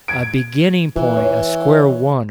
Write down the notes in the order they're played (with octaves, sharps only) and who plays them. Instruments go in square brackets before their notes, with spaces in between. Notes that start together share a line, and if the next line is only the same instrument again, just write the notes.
[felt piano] G#6 D7
[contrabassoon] E3
[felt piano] C#5